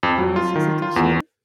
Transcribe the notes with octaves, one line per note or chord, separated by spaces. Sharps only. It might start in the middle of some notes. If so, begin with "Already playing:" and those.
F2
F#3
F4
D#3
F4
E2